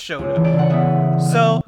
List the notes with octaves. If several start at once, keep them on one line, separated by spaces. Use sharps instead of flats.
C#2
E3
D5
C#3
F#5
B3 E5